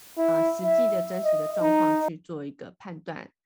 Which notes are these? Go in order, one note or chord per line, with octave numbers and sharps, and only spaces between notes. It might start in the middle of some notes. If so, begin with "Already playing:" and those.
E4
E5
D#5
D#4